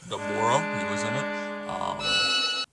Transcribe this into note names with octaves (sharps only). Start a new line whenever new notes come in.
G#3 D4
E6 F#6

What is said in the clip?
Dabura, he was in it. Um,